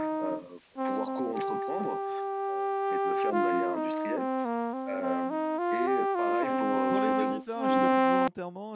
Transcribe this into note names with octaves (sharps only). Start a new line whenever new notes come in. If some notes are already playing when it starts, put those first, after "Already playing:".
Already playing: D#4
C4
C4
G4
F4
D#4
C4
A#3
C4
C4
D#4
F4
G4
F4
C4
C4